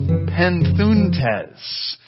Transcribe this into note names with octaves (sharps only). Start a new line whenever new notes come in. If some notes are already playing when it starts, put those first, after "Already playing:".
Already playing: F#2 C#3
E3
F#2 C#3 F3
F3